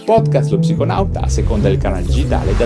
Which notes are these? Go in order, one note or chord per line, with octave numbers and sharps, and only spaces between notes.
D3
E3
A#2
E1
C2
F1
C#3
D#1
C2
B2
F#1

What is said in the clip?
podcast Lo Psiconauta a seconda del canale digitale da